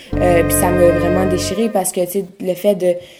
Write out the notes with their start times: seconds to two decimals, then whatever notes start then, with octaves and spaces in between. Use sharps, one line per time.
0.13 F#1 D3 C5 D#5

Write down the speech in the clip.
Euh, puis ça m'a vraiment déchiré parce que, tu sais, le fait de...